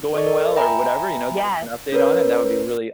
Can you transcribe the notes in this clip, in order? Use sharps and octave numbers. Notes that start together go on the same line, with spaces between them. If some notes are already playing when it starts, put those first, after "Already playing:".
A4 D5 D#5 C#6
A#4
E5 G5 G#5 A#5 B5
C#4 A#4 B4 C#5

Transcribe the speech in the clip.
going well or whatever, you know, get yes. an update on it. That would be really